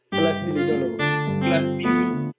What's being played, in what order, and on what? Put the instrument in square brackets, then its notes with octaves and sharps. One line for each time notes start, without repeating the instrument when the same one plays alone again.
[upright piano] G2 [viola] G4
[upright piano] F3
[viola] F4
[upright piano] A3
[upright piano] D3 [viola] D4
[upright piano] G2
[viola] C4
[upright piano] F3
[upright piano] A3 [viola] B3
[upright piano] D3